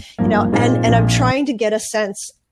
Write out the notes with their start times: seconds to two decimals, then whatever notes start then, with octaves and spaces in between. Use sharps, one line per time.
0.18 G#1 G2 F3 A#3
0.53 A#2 G#3 C4 D#4
0.87 A#1 A#2 F3